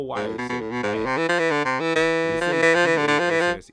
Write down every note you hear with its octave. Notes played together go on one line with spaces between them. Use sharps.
G#2
A2
B2
B2
A2
B2
G#2
A2
C3
E3
F3
E3
D3
C3
E3
E3
F3
E3
E3
F3
E3
D3
D3
F3
E3
F3